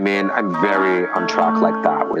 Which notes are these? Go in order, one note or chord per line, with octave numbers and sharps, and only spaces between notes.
C#5
D#4
C#4
A3
A3
A3
A3